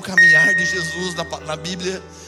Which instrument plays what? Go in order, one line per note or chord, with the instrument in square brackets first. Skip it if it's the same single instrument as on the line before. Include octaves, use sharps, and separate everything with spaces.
[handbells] A#6